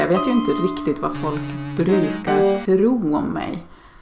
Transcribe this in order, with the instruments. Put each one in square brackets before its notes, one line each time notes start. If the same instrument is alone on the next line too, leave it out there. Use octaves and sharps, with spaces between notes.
[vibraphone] D4 [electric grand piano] E5 D#6 [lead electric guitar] C6
[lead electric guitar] C#3
[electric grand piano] F#3 D#4 [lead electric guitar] G#3
[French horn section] G3 [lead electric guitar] A#3 [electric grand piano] G4 F#5